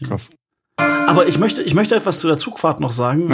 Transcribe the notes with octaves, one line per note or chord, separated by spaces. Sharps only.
D4 F4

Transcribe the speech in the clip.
Krass. Aber ich möchte, ich möchte etwas zu der Zugfahrt noch sagen.